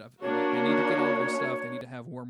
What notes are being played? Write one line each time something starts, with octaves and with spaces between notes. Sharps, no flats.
A#3 D4 F#4 C#5